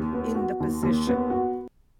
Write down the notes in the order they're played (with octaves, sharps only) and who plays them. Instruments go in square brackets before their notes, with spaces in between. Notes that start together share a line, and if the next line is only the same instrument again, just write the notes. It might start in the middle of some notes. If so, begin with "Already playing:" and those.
Already playing: [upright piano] D#2
B3
F#4
D#2
D#2
B3
F#4